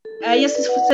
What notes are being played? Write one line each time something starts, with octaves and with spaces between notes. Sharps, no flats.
A4
E4
D5
B4
F#5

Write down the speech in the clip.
a ella se,